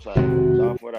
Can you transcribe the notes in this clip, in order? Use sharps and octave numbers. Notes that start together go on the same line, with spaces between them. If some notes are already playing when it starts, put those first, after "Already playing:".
F2 C3 D#3 G#3 F#4